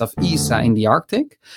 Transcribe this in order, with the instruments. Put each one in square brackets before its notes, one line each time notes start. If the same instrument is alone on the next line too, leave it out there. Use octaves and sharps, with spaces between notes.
[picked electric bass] F2 D3 A3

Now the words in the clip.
of ESA in the Arctic?